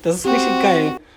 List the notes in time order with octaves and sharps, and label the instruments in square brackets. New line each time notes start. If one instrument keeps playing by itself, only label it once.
[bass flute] C4 [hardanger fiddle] F#4 [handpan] G4